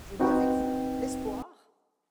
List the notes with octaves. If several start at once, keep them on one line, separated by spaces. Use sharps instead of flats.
C4 D#4 F#4 B4 G5